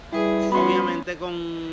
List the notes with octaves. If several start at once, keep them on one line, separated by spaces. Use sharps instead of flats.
G3 E4 G#4 B4 D5
B3 C#4 F#4 B5 C6